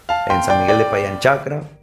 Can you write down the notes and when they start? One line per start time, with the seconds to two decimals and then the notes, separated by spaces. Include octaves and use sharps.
0.09 F5 A5
0.30 G5 C6
0.50 D5 G5
0.68 D5 G5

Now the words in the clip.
en San Miguel de Payán Chacra,